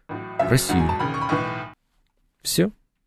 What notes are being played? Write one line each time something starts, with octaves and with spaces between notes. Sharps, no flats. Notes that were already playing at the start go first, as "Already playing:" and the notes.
A1 A2 F#3
F#1 F#2 C#3 F#3 E5
A1 G#2 F#3 F#5
G#5
A5
E1 D#2 C#3 B5
C#6
B5
B1 A2 E3 C#6